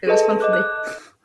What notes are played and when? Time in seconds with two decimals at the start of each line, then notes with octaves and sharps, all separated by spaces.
0.07 G#4 A4 B4 D#5 A5
0.40 D#5 D6 F#6
0.53 F#6